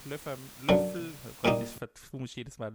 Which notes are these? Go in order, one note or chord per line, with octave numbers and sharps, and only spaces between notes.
F#2 D3 F#3
A#2 G3 A#3 D#4